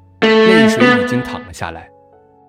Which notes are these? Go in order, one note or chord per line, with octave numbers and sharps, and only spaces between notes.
A3
B3